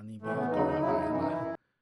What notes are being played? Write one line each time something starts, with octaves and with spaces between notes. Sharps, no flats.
A2 E3 A3
B3
E2 C#3 F#3 D#4
D#4
E2 C#3 F#3 E4
D#4
F#2 E3 D#4
D#4
E4
E3